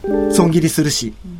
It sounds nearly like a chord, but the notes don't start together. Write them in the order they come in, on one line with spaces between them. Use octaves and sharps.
G4 G#3 D4 A4